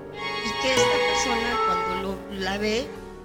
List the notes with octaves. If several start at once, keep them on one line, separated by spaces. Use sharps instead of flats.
G#4 A#5 C#6
B4
A4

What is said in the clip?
Y que esta persona cuando lo, la ve,